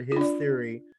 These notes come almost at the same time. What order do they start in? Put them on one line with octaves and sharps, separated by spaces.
F4 D4 D5